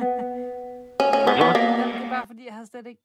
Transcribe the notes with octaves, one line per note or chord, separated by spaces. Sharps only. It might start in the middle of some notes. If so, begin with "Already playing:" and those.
Already playing: B3
C#4
C#4
B3
B3
A#3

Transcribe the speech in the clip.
Øh, Hvad så? Jamen, det er bare fordi, jeg har slet ikke...